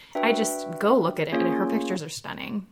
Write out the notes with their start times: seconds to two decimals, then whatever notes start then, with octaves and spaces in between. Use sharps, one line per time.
0.15 D4 F#4 B4 E5 G5
1.32 A#3 C#4 F4 G#4 C#5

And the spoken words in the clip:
I just go look at it. Her pictures are stunning.